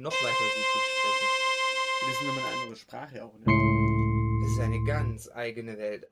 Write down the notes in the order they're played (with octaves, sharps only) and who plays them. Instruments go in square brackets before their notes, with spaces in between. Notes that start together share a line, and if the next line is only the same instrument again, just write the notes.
[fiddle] C5 C6
[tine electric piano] C#2 A2 C6 C7 C#7